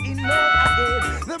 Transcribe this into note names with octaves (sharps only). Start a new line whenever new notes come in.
E5 F#5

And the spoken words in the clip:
in love again. The